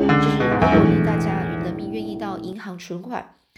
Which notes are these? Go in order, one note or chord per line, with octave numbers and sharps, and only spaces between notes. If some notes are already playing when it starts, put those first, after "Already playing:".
Already playing: C#2 C#3 G#3 C#4
D3
B2
G#2
F#2
B1 E2 A2 G#3 D4 A4